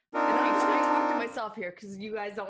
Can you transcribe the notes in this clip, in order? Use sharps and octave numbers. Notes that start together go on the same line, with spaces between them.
C4 D4 D#4 F4 A#4